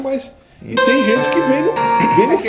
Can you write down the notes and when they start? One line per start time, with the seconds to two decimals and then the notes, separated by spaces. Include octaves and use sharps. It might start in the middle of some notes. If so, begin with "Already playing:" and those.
0.77 C5
1.16 D3 A4
1.76 F#3 A#3 A#4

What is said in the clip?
mas. E tem gente que vem no, vem no É que,